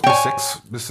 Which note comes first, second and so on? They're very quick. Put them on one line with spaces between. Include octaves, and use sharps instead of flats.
G5 C#5 G#5